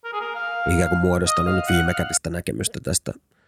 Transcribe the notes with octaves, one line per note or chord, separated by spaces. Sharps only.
A#4
G#4
A#4
F5
D#5
F5
F#5
F5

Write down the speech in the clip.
ikään kuin muodostanut nyt viimekätistä näkemystä tästä,